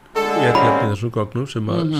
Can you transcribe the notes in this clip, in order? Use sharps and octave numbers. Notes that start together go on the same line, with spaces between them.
D3 G#3 A4
G3 A#3 C4 C#4 B5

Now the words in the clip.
er hérna í þessum gögnum sem, að Mhm.